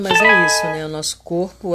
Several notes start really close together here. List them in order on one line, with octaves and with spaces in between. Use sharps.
A4 A5 D#5 B5 G#5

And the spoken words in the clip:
mas é isso, né? O nosso corpo